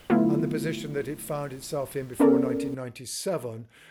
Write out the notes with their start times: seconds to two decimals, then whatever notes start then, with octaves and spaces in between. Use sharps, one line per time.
0.10 D3 F#3 A3 B3 E4 F4
2.20 B3 C#4 A4 A#4 D5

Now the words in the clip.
and the position that it found itself in before 1997.